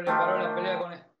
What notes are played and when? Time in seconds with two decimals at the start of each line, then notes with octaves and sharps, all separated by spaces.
0.07 D#3 A3 F4 G4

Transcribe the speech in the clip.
le paró la pelea con